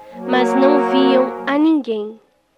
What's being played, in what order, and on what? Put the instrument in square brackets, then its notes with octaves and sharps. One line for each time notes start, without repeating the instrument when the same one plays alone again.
[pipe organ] F#3 A#3